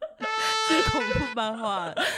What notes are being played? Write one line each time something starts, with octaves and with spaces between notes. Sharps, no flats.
A4
B4